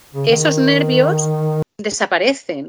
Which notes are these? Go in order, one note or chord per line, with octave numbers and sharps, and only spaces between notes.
C#3
D#3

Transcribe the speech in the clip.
esos nervios desaparecen.